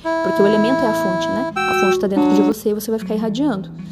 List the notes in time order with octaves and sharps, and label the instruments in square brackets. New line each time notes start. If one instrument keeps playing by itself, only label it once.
[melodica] E4
[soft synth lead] F#4 [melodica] G5 E6
[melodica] F#3 [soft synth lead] D4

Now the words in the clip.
Porque o elemento é a fonte, né? A fonte está dentro de você e você vai ficar irradiando.